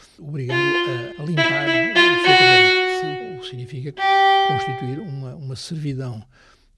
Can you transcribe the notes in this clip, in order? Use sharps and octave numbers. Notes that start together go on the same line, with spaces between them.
F4
E4
E4
F4
F#4
G4